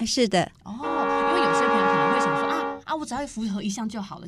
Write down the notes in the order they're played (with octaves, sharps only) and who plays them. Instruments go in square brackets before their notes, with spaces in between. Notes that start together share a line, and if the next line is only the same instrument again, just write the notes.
[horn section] G#3 C#4 G4 A#4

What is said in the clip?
是的。哦，因为有些朋友可能会想说啊啊，我只要符合一项就好了。